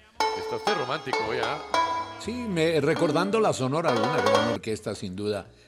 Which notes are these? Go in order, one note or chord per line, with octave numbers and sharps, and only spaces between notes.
A4
G#4
A4
G#4
E4
D4
B3
C#4
B3
B3
C#4
D4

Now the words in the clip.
está usted romántico hoy, ¿ah? Sí, me, recordando la Sonora, una gran orquesta sin duda